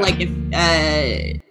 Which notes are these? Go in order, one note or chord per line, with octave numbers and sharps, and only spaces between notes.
D2 F3 A#3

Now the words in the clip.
like if uh